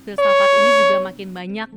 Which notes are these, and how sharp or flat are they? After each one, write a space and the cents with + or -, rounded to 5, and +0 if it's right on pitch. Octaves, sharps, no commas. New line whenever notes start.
C#5 +10